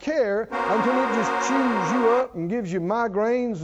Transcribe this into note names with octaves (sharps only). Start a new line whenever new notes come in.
A#3 B3 C#4 F#4 A#4 C5